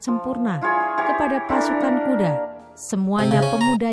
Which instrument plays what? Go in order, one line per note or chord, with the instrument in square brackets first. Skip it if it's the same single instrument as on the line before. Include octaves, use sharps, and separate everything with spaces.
[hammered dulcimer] F3
E4 F4 G#4 C#5
E3 G4 C#5
E3 D4 A4 A#4
A#3
[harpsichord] C3
C#3
C#4
A#5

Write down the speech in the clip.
sempurna, kepada pasukan kuda, semuanya pemuda